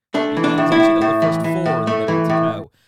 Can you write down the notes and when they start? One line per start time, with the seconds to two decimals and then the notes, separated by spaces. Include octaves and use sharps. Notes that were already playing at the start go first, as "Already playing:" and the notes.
0.14 A3 D4
0.37 E3
0.44 D4
0.58 A2
0.72 E4
0.80 A2
1.01 A2
1.22 E3
1.44 E3
1.66 A2
1.87 A3
2.08 E3
2.30 A2